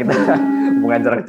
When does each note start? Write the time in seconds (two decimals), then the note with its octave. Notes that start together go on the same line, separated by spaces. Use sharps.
0.04 G#3
0.11 G4
0.18 D4
0.25 C#4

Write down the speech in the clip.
kita hubungan jarak